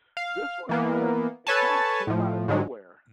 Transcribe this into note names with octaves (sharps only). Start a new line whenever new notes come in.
F5
E3 A#3 B3
A4 B4 C#5 G#5 A5
A2 F3
G#2 D3 F#3 G#3